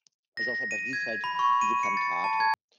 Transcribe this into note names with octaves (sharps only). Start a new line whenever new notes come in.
A#6
D#7
G#6
B5
C#6
D#7
C#7
A6
A5
G#6